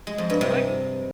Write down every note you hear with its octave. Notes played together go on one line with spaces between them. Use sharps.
G#3
F2
G2
C3